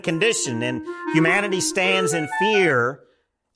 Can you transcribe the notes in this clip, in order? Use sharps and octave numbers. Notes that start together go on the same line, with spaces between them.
F4
D#4
F4
D#4
F#4
F4
D#4
F4
A#4
A4
F#5
A5
F#5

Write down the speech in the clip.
condition, and humanity stands in fear